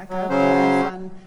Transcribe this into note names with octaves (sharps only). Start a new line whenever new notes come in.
F#3
C#3 F#3 C#4 C5